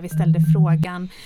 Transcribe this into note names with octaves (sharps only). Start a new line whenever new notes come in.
D#3
E3
D#3